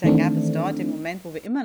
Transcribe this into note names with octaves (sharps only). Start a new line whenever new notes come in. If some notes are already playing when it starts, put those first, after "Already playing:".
D#3 E3 A3 C4 D4